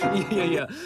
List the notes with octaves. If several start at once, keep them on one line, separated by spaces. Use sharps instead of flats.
D#2 C#3 F#3 B3 F5
C#3 F#3 B3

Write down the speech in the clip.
いやいやいや、